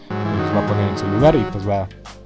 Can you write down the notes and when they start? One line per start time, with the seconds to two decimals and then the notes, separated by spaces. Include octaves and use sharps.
0.10 G#2 F#3
0.25 E3
0.39 D#3 F#3
0.53 G#3
0.67 G#2 F#3
0.96 D#3
1.23 F#3